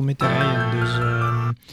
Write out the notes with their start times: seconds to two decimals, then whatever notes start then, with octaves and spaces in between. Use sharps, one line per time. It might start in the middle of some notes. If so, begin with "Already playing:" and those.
0.21 A2 F3 A3 E6
0.41 G6
0.60 G6
0.82 F6
0.95 F6
1.01 E6
1.21 D6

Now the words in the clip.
met te rijden. Dus um,